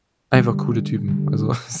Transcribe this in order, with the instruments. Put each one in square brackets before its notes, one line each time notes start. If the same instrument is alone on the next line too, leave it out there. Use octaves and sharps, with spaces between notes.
[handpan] D3 G3
D3 G3